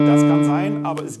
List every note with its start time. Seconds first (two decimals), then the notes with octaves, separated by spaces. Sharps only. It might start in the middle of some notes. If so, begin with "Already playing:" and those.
Already playing: D3